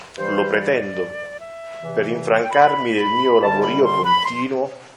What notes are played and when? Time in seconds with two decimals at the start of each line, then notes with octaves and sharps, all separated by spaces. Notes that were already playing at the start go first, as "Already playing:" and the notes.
0.17 G2 E3 G3 C5
0.57 D5
1.40 E5
1.80 E2 C3 E3
2.31 G5
2.41 G5
2.51 B5
2.61 B5
3.42 F#2 D3 G3 A5
3.63 B5
3.84 C6
4.04 B5
4.24 C6